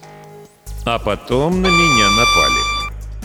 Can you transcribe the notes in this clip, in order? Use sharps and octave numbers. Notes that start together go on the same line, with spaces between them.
D6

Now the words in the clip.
А потом на меня напали.